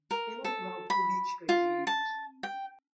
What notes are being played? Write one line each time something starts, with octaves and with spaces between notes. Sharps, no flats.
A#4
A4
B5
F4
A5
G5